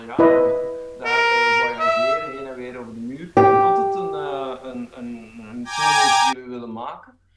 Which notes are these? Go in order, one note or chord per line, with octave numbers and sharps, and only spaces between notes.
E4 B4 D#5
A#4
E5
G4
G5 G#5 A#5 D6 G#6